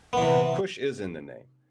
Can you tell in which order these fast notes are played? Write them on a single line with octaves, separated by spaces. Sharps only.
B3 E3 C3